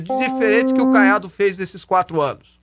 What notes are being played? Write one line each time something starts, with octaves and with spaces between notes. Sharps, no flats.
C4